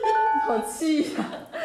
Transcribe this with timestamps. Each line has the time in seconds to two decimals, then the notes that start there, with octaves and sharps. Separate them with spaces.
0.03 A5
0.15 F#6
0.26 G#5